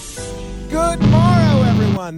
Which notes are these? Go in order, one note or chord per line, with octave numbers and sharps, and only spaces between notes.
G2 B2 F3 G#3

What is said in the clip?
Good morrow, everyone.